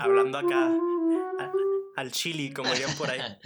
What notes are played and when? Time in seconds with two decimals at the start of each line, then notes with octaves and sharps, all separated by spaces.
0.04 G4
0.41 F4
0.53 F4
0.60 E4
0.79 F4
0.97 E4
1.15 F#4
1.35 F#4
1.53 G4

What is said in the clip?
Hablando acá al chili, como dirían por ahí.